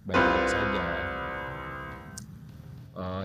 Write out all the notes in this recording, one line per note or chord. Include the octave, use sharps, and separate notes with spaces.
C2 C4 F4 B4